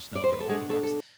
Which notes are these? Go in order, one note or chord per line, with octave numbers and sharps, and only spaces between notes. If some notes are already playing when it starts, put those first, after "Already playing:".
D5
C5
B4
A4
B2 G#3 A3 D4 G#4
A3 A4
A4